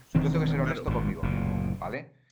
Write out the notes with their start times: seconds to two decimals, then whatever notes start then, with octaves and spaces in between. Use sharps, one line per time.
0.15 E1 D#3 E3 C4
0.87 G#1 A#2
1.22 F#1 D2 A#2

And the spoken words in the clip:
O sea, yo tengo que ser honesto claro. conmigo mismo, ¿vale?